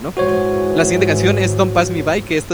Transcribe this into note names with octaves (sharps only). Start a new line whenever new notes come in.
G#2 E3 F#4 C5 C#5